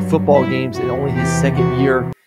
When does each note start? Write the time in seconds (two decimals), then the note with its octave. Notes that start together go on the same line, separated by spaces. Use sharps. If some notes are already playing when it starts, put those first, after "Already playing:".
Already playing: G2 F#3
0.34 E4
0.75 E2 C3 E3 F#4
1.16 G4
1.57 F#4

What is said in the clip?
football games in only his second year